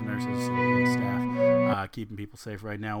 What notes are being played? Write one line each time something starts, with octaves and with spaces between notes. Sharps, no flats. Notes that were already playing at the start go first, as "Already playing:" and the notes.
Already playing: B2 B3
B4
B2 F#3 B3 C#5